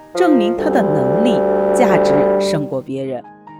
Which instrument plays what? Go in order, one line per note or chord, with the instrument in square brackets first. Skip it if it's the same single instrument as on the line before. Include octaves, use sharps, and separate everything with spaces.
[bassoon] F3
[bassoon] D2 [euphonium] G3